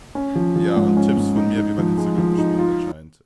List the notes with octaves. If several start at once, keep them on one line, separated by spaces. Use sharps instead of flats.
C#4
F3
F3
G#2
C#4
G#2
D#4
D#4
F3
G#3
F3
D#4
F4